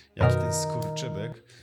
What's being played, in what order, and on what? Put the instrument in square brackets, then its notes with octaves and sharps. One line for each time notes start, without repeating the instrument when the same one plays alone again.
[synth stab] F#2 B2 [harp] D#3 A#4